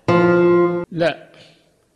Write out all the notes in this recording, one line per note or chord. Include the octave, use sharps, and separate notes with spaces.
F3